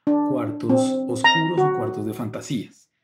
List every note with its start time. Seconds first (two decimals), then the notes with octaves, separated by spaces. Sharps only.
0.07 D4
0.69 C4
1.24 A#5
1.58 F#4